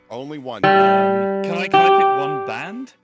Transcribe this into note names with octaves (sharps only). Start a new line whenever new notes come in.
G3
G4